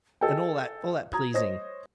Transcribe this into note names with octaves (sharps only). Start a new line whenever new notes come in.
G#4 A4 D#5 G5
A#5 D#6 G#6
C5 C#5 D#5 D#6 A#6